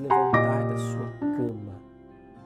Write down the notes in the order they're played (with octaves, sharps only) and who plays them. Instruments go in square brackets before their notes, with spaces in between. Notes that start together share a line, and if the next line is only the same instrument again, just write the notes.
[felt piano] G4 F#5 G#5 A#5 C6
A#2 G4 D#5 D6 A#6
D4